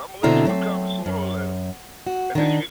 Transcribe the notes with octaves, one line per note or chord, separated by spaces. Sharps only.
B2 D3 C4 D4 E4 A#5
F#3 A3 C4
F#2
F#4
D#3 D4